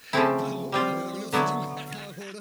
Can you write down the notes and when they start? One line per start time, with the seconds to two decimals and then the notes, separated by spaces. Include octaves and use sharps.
0.13 C#3 F3 A3 C4 E4
0.72 G3 C4 F4
1.33 D3 F#3 B3 E4